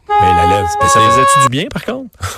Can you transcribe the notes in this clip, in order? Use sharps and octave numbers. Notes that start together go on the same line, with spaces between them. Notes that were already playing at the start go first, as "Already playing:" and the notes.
G#4
C#5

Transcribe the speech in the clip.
Mais la lèvre, Mais ça faisait-tu du bien par contre?